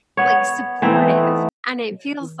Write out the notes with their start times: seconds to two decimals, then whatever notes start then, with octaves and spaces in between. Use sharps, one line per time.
0.17 B3 C#5
0.82 E3 A3 B3 C4 D#4